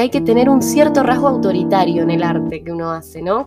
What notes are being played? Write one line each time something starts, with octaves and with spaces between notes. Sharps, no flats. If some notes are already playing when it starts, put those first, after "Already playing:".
E3
A#3
E3
D4
E3
A#3
E3
D4
E3
A#3